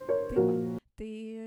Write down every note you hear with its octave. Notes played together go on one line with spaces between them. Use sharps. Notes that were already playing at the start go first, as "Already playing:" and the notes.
Already playing: C5
A#4 C#5
A#2 F3 F#4 A#4